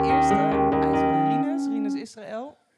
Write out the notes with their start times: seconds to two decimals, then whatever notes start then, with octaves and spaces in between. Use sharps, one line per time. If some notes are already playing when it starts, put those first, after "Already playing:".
Already playing: D#2 C#4
0.09 D#3
0.31 G#3
0.51 D#2
0.72 D#2
0.93 D#3